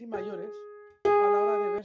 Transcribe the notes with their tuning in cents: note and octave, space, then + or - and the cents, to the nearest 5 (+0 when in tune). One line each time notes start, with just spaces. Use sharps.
G#4 +0
G#4 -20